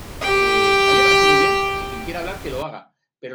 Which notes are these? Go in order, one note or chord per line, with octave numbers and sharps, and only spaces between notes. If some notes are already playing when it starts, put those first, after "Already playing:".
G4 G5